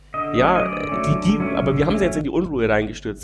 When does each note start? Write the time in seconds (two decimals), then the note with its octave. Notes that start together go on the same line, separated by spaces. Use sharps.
0.14 D3 D#5
0.40 F#3 A3 C#4
0.56 D#5
0.65 D3 D5
0.89 F#3 A3 C#4
1.14 D3
1.40 F#3 A3 C#4
1.64 D3
1.90 F#3 A3 C#4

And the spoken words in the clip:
ja, die, die, aber wir haben sie jetzt in die Unruhe reingestürzt.